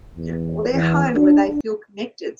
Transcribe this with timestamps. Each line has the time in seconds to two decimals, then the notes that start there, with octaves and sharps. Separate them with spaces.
0.16 E2
0.73 E2
1.15 D4